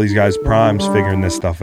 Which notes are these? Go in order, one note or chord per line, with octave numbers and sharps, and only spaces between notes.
D#4
A4
C#3
D4
G3
D4
E4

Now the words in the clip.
these guys' primes figuring this stuff